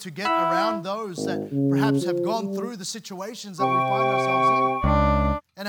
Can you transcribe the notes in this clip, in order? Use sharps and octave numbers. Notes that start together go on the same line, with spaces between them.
E4 F#5 B5 E6
G#1
C#3
F3
G3
C3 G5 C#6
C#2 D4